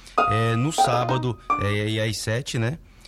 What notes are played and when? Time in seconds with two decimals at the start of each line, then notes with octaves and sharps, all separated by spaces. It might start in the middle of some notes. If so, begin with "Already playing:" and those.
0.18 F5 D#6
0.78 G5
0.84 F5
0.93 D#5
1.01 F4
1.09 D#4
1.50 D4 D6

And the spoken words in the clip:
É, no sábado é, é às sete, né?